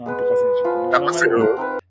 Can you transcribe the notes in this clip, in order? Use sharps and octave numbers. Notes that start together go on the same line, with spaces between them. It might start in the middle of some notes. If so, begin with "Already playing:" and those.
G#3 B3 B4
F3 F4 G#5 B5
A#4 C5 F#5
C4 D#4 A#4 B4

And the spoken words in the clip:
なんとか選手って、もう名前アクセルも、